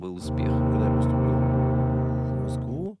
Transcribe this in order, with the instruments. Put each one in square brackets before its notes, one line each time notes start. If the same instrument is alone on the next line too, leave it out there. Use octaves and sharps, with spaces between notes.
[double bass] D#2 C3